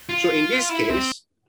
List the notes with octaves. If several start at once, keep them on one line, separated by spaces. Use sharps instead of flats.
F4
E4
C4